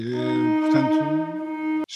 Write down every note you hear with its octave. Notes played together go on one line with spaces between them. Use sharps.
D#4
D#4